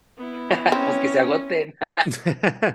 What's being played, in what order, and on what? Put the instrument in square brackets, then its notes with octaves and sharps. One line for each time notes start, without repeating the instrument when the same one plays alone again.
[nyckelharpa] B3 E4
[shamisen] C4 [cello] C#4